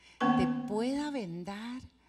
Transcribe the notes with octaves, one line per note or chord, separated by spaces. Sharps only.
D#3 A#3 B3 C#4 B4 C#6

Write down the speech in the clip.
te pueda vendar